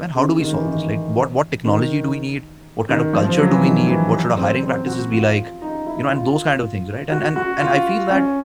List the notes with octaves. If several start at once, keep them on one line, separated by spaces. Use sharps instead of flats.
C#3
D#3
E3
D#3
D#3
D#3
F3
F3
F#3
E3
D#3
E3
F#3
C4
C4
F#4
F4
D#4
E4
F4
F#4
F#4
F4
C#4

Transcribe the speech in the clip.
And how do we solve this? Like what what technology do we need? What kind of culture do we need? What should our hiring practices be like? You know, and those kind of things, right? And and and I feel that